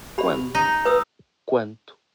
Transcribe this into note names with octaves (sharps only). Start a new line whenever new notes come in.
G4 B5
D#4
B4 D#6 E6